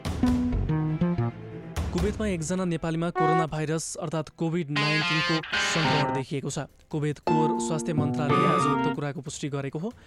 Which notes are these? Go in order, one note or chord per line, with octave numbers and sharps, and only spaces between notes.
B3
F#1
D#3
F3
A#2
F#4
G#3
F3
G3 G#3 G6 F#7
B1 C3
A#3 F4 A5
B2
D3 F3 F#3 A4 D6 D#6
C3 A#3 A#4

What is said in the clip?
कुवेतमा एकजना नेपालीमा कोरोना भाइरस अर्थात् कोभिड नाइन्टिनको सङ्क्रमण देखिएको छ। कुवेतको स्वास्थ्य मन्त्रालयले आज उक्त कुराको पुष्टि गरेको हो।